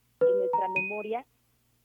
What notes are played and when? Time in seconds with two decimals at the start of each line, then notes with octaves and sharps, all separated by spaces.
0.21 B4
0.53 A#5
0.76 D#7